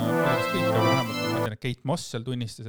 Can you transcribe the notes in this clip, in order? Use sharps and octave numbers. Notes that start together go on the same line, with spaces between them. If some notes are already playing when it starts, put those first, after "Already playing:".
Already playing: E3 B3 D4
C5 E5
A2 F3 A3 C4
B5 D6
A2 E3 B3 D4 C6 E6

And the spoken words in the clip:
ma ei tea, kas kõik, aga vähemalt noh, ma tean, et Kate Moss seal tunnistas